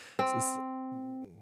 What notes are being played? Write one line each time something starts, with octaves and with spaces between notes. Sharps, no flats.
C4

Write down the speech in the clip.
Es ist